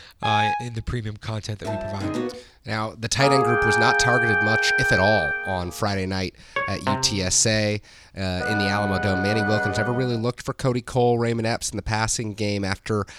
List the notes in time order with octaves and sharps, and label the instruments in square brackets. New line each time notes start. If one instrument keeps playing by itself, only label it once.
[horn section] G#5
[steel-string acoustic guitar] F2 G3 A5 [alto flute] E5
[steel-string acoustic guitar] D3 C4 G#4 [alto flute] D#4
[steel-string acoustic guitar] A#3 B3 F#4
[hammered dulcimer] A#3 G#4
[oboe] G5
[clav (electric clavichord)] C#5
C3
[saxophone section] C#3 G3 B4 D#5 F#5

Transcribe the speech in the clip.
uh, in the premium content that we provide. Now, the tight end group was not targeted much, if at all, on Friday night at UTSA uh, in the Alamodome. Manny Wilkins never really looked for Kody Kohl, Raymond Epps in the passing game after